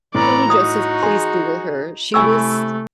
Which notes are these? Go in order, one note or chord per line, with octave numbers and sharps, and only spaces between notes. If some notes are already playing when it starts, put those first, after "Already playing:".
A2 E3 B3 D5 A#5
D#4 F#4 D#6
G#4 C6
C3 A3 E4 G#5 C#6 E6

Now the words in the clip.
Jenny Joseph, please Google her. She was